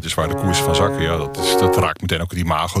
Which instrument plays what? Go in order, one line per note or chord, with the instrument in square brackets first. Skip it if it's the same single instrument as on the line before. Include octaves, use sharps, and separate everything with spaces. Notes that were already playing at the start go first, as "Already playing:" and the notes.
[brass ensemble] C#3
C#4 F#4 G4 A#4